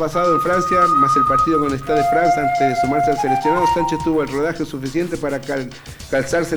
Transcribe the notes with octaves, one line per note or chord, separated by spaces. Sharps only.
D#6
F5
G#5
G5
A#5
C6
A#5